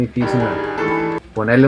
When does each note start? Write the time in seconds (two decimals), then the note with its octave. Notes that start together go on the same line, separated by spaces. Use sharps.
0.20 A1 G2 D#3 G3 G4
0.40 G#4
0.58 G#4
0.78 A2 E3 G#3 A4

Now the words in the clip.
difícil ponerle